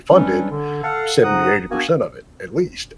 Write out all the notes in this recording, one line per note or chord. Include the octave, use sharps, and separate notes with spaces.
E2 F#3 G3 C#4 D4
D3
A4 F5 F#5
F2 C#3 D#4 F#5 A#5 D#6
A#3 B3 D4 F#4 G#5